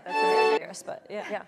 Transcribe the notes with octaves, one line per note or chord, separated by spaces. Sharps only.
D4 F#4 A4 A5